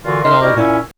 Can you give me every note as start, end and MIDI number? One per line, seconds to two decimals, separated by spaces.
0.05 0.22 46
0.05 0.22 50
0.05 0.22 52
0.05 0.22 65
0.05 0.22 66
0.23 0.36 63
0.23 0.36 70
0.23 0.36 76
0.23 0.36 84
0.41 0.55 62
0.41 0.55 64
0.41 0.55 66
0.41 0.55 67
0.41 0.55 70
0.41 0.55 75
0.56 0.78 46
0.56 0.78 61
0.56 0.78 64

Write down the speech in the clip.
and all that.